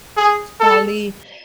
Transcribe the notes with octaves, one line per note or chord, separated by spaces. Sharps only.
G#4
A4